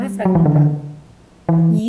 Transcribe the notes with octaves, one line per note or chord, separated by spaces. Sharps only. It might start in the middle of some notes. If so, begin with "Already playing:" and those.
Already playing: G3
F#3
E3
D3
D3
E3